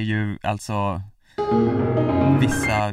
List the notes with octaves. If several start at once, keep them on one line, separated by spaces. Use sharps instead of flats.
G#4
A#2
G#1
E1
D#4
F#2
C#3
G#1
G6
C7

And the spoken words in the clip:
ju alltså Vissa